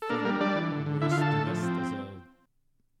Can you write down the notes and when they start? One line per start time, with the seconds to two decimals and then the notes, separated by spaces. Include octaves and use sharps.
0.02 A4
0.10 A#3 D4 A#4
0.25 G3 A#3 A#4
0.41 G3 D4 D5
0.56 E3
0.72 D3
0.86 D3
1.01 D3 E4 E5
1.11 F4 F5
1.17 D3 A4 A5
1.32 A2
1.47 F3
1.62 C4